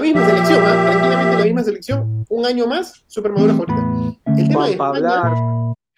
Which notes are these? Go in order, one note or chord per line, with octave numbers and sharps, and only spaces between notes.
A#2 F3 G4 E5
A2
E3 G3 A3 C4
E2 A2 B3 B5
D3 A3 C#4 E5
F#4 G4
A#2 E5 B5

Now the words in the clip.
misma selección, ¿ah? tranquilamente la misma selección, un año más, super madura favorita. El tema Juan Pablar.